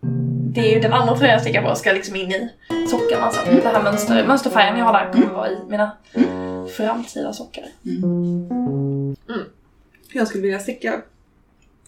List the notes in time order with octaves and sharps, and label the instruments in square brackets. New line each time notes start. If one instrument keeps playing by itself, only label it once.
[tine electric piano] C3 D#3 E3 A#3
B2 D3 B3 A#4 A#5 A6
[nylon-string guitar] E4
E4
A#4
D#5
D#5
F3
A#4
D2
G#3
A#3
D2
[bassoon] F#3
F#2
[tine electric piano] F3
B3
C#3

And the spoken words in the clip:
det är ju den andra tröjan jag stickar på ska liksom in i sockarna sen. Mm. Det här mönster, mönsterfärgen jag har där kommer Mm. vara i mina Mm. framtida sockar. Mm. Jag skulle vilja sticka,